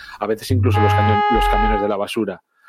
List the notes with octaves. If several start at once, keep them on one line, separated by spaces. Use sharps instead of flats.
G2
G#4
F1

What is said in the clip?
A veces incluso los, los camiones de la basura